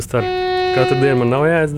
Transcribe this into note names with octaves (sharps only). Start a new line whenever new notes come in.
F#4